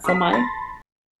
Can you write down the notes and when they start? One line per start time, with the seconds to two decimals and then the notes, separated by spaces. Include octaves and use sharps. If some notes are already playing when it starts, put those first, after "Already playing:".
0.04 C#6 D#6 F6 B6
0.33 A5 B5 C6 A6 A#6